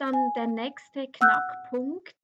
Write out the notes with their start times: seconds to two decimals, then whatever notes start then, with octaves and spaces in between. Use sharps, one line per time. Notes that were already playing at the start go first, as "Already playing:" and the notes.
0.13 G#5
1.21 F#5 E6 F#6 G6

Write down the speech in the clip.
dann der nächste Knackpunkt.